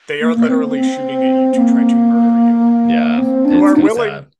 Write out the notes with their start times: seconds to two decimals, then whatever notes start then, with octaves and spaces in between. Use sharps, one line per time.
0.21 A#3
0.34 A#3
0.47 C4
0.75 C4
1.55 A#3
3.18 C4
3.45 D4
3.72 D#4